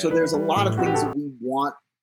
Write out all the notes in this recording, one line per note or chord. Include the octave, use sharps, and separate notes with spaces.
E3 B4
G3
A2
A1 F#4
G4
A4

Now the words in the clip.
So there's a lot of things that we want.